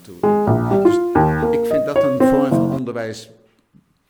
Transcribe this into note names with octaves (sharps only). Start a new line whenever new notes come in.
G#3
A#1
G3
F4
D#2
A#3
D#5
C#5
C4
F#1